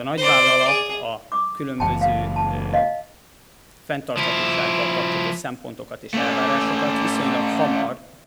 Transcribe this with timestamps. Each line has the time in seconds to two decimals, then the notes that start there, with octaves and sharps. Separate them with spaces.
0.18 C5 D5
0.69 G#4
1.32 D6
1.80 F#1 E3 G5 A5
2.01 F5
2.36 A5
2.73 D#5 F5
4.17 F3 E4
6.14 A3 C#4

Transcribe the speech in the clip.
a nagyvállalat a különböző fenntarthatósággal kapcsolatos szempontokat és elvárásokat viszonylag hamar